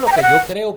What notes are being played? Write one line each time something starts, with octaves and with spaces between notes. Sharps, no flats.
A#5
G5
E5
F#5